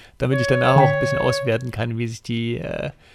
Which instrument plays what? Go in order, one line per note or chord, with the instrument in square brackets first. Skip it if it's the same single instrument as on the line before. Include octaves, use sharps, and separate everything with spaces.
[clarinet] C#5
[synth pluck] D3 G5 B6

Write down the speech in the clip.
damit ich danach auch ein bisschen auswerten kann, wie sich die äh,